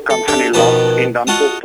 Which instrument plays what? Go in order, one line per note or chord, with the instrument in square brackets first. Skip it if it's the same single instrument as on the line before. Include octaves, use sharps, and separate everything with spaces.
[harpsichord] A4
D4 G4 A4 E5
B2 D#3 F3 B4 A5
F4 F#4 D#5 A5 D#6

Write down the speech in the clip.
kant van die land en dan op